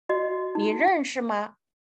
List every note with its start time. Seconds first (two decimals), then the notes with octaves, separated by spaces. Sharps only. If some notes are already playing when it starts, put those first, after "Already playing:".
0.09 F#4 D#5
0.55 D#4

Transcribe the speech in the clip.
：“你认识吗？